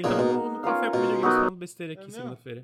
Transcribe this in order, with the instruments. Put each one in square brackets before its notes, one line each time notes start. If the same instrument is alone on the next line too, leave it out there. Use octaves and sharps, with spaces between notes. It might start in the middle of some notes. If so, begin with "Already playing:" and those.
[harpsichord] A#2 C#3 [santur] G#3 B3 D#4 A#4
[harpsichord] B2
[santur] C#4 F4 A#4 F5
[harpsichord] B2
[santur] F#3 B3 D#4 A#4